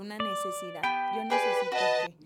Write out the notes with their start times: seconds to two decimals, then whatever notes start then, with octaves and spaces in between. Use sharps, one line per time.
0.20 D5
0.83 B3 G4 G5
1.30 G4 G#4 B4 D5
1.72 F#4 B4 D#5 A5